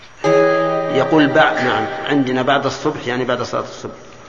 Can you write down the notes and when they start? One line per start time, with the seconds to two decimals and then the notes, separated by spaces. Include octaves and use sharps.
0.24 E3 G4 G#4 C#5 D#5